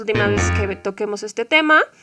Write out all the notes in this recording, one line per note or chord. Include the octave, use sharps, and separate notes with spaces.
A#2
G#2
F2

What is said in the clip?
últimas veces que toquemos este tema.